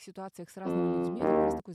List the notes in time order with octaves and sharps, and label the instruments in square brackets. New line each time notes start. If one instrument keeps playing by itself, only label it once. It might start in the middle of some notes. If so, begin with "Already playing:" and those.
[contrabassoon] F2
[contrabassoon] F#1 [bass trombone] D#2